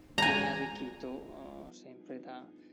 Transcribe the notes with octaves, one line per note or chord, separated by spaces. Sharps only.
G#5 A#5